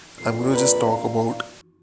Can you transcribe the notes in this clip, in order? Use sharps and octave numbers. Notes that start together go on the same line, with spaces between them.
A#1 F2 A#2 C7
B4 D5 A#5
F5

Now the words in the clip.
I'm going to just talk about